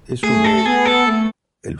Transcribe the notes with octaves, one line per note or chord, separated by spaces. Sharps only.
A3 G#4
A4
B3 G#4
A4
A3